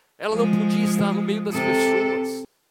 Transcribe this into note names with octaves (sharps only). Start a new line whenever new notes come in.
F3 G#3
C3 A4